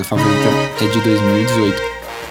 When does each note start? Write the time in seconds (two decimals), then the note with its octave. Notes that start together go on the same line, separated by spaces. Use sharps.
0.16 C#3 D#4 D#5 B5
0.77 A#4 C5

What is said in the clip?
A favorita é de 2018.